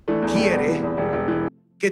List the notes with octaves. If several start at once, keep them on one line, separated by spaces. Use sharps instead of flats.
E3 A3 D4
E2
E1 G3
A3
E1 G3 B3
E3
E2
E1 G3
E1
E3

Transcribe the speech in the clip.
quiere que